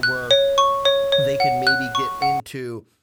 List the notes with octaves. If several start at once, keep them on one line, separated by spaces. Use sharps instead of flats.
F#6
C#5
C#6
C#5
C#5
F#5
F#6
C#6
F#5